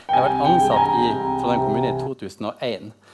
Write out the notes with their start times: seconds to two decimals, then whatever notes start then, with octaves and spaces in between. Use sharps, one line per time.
0.09 G5
0.13 C2 G#5
0.45 G5
0.60 G#3
0.71 A#5
0.76 G#5
1.07 C2
1.54 C3